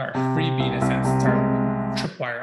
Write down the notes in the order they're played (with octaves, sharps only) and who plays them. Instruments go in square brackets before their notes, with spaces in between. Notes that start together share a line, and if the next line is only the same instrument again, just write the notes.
[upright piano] C3
C3
C2
C2
C3
G#3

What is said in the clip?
our freebie in a sense, it's our tripwire